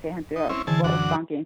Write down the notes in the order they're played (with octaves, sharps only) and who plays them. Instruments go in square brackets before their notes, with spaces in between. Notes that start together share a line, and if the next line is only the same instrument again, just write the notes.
[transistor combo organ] D#4
C4 C#4 E4
[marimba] D3 E3 [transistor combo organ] E4 G#4 A5
[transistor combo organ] F#2 D4 F#5